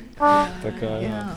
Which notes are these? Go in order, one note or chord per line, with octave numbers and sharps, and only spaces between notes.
D4